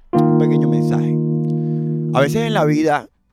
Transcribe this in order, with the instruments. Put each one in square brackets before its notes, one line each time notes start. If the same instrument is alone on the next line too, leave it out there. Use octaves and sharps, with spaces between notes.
[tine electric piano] D#3 A#3 F4